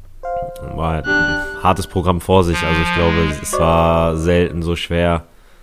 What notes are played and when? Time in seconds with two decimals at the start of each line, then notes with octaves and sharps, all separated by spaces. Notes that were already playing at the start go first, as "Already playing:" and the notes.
0.23 C5 F5
1.05 E2 D4 G4 F#6
2.53 F3
2.97 G#3
3.53 F#4 C5 D5 D#5 C#6 D6